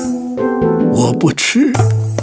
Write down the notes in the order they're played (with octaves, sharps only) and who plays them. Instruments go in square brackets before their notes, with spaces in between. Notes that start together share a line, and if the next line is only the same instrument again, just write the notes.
[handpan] B3
B3 C4 G4 A4 C5
E3 A3 F#4 A4 B4
F3 G#3 B3 D4